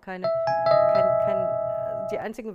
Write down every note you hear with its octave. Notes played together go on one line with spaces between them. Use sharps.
E5
G#5
E5
D#5
D#5
E5